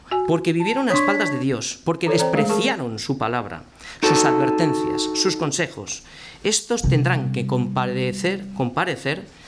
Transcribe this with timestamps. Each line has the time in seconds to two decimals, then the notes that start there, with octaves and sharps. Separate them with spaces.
0.11 F#4 G#5
0.59 A5
0.90 D4 C#5 C6 D#6 B6
2.06 E3 A4 C#5 D5
2.19 C4 C5 D5 A#5
2.33 G#3 A3 G#4 F5
2.49 G#4 A#4 A5 C#6
4.03 D#4 F#4 A4
6.84 C3 G3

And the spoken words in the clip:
porque vivieron a espaldas de Dios, porque despreciaron su palabra, sus advertencias, sus consejos. Estos tendrán que comparecer, comparecer